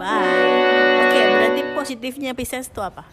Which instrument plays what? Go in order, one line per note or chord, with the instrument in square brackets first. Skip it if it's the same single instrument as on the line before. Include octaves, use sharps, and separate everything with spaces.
[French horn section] B3 D4 F#4 B4 C#5